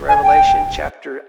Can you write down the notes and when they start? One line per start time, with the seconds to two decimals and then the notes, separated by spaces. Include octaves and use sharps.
0.09 G#5
0.23 G5